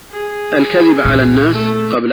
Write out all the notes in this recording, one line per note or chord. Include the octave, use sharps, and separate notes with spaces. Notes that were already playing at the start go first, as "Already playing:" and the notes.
G#4
A#2
A3